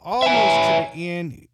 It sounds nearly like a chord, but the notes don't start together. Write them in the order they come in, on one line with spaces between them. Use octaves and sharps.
E5 G#5 B4 C#5